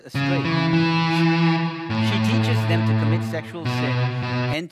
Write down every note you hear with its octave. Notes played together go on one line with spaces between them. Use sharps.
C#3
E3
E3
A2
B2
B2